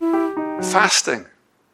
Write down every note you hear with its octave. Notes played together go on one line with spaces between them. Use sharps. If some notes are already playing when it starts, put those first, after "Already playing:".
Already playing: E4
G4
D#4
F#3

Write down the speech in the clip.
Fasting.